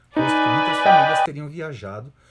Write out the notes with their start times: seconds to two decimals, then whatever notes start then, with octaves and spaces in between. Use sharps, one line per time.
0.16 D#4 B4 D5 G#5
0.86 D#5 G5